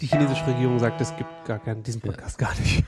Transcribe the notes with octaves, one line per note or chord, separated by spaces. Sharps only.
D#3 E3 E5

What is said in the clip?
Die chinesische Regierung sagt, es gibt gar keinen, diesen Podcast gar nicht.